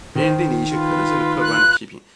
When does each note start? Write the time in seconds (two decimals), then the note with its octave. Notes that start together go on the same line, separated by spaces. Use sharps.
0.15 D#3 C5
0.74 F4 B4
1.42 F#6